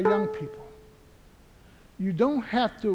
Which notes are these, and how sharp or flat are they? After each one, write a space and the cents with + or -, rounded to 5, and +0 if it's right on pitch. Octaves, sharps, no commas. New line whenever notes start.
A4 -30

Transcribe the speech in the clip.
young people. You don't have to